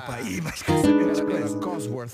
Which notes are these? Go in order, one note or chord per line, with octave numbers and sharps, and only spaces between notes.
D#3 F4 A#4
G#3 D4 D#4 B4